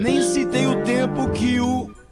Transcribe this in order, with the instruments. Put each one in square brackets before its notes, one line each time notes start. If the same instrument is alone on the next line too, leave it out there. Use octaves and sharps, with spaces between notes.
[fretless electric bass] F3 G3 [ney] D4 [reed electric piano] F4
[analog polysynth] D3 G3 [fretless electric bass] G#3
[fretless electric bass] F2 G#2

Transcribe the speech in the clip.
nem citei o tempo que o